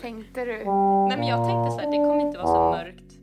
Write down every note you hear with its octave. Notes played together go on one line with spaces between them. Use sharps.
G3
A#2
D4
E2